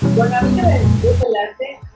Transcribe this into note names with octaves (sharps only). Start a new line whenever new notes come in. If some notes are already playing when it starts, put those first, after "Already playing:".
B2 E3 G3 C#4
D1 G3 B3 C#4
F#2 A#3
F2 A#2 G#3
F1